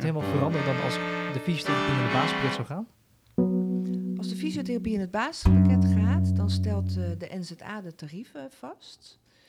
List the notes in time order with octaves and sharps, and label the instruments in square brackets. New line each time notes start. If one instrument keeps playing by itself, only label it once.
[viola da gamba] G2 C#4
[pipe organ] F3 [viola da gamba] D4 D#4 A4
[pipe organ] E3 G3 A3 [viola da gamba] D4 G4 D5
[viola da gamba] C4 F#4 G#4
[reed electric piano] F#3 B3
[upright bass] F#2 D4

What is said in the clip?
helemaal veranderen dan als de fysiotherapie naar de basispakket zou gaan? Als de fysiotherapie in het basispakket gaat, dan stelt eh, de NZA de tarieven vast.